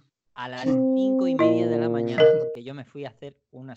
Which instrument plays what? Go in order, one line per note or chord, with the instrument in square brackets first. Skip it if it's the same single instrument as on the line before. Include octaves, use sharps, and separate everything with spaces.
[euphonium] C4
[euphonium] A#2 [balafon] E4 D#5
[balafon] A#4 D#5